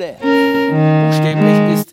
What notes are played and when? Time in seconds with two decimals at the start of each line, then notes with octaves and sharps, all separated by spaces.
0.20 C#4 A#4
0.71 D#3
1.34 D#3 G#3